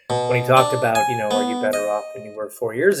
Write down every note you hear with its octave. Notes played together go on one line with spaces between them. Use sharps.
B2
D4
G#5
B3
D#5